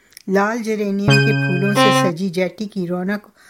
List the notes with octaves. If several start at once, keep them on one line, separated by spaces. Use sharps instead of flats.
C#3 G6 D#7
C4